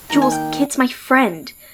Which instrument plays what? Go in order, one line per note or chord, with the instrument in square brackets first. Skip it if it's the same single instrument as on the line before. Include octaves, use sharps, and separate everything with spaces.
[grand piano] D#3 A#3 D#4 [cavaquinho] A#5
[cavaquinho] G#5
G5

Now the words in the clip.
Jules, Kit's my friend.